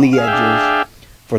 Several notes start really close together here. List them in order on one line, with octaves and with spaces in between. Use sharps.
F5 G#4 E5 G5 D4